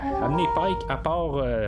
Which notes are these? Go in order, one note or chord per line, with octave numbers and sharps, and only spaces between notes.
C#4
G4
E4
A#4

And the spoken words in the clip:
amener Pike à part